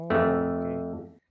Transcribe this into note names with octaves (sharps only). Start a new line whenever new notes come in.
F2 A3